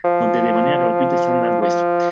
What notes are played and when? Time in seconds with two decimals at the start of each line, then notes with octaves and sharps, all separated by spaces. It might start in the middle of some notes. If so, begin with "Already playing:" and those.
0.04 F3
1.62 F3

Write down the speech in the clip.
donde de manera gratuita están dando esto.